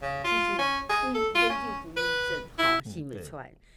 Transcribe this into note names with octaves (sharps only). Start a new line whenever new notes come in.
C#3
F4
C#4
G#4
A4
F4
C#4
B4
E4